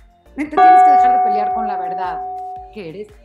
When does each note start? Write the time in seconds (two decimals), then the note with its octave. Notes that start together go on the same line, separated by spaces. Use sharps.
0.57 G4 F#5